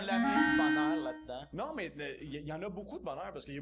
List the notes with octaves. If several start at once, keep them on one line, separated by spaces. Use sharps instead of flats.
A#3
C#4
D#4